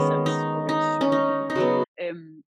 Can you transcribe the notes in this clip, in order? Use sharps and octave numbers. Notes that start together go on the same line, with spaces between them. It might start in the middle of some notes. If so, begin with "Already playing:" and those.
Already playing: D#3 G#3 B3 C#4
D#4
D#4
C#4
D#4
D#4
C#3 F#3 B3 F#4